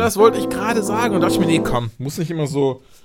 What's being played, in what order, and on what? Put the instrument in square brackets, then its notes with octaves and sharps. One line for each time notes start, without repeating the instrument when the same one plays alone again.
[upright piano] A2 [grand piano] C4
[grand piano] B3
[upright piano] E3 [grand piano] C4
[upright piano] A2
G3
[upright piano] A2 [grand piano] A#3
[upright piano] E3
[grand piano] C4
[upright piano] A2 [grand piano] B3
[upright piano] G3
A3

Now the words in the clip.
Das wollte ich gerade sagen und dachte ich mir, nee, komm, muss nicht immer so,